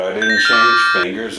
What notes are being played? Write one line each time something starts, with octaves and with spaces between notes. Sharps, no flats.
G6
A#6
A6
F6
D6